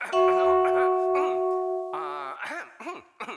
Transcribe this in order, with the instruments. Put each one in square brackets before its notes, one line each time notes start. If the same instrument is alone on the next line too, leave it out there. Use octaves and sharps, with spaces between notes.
[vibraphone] F#4 E5 F#5 C#6